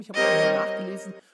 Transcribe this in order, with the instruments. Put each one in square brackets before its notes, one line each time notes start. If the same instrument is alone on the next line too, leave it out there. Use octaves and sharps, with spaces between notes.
[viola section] G3 C4 G4 A#4 C#5 [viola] D#5